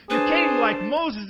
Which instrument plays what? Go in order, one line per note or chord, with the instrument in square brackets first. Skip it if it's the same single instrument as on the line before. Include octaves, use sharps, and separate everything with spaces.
[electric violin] D4 [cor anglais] G#4 [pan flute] B4 [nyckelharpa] C5 A5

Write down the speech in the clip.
You came like Moses.